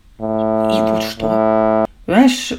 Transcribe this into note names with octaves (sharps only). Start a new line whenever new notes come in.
A2
A2